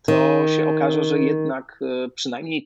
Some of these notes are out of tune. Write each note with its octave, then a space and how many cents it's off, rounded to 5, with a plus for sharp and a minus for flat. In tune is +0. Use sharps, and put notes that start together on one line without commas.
D#3 +10